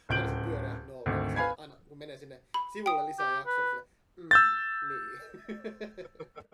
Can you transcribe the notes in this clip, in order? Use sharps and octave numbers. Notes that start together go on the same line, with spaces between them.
D1 C#2 G6 D7 F#7
G#1 D2
B4 F5 G#5 B5 G#6
B5
G5 D#6
G4
B4
E6 G6 A6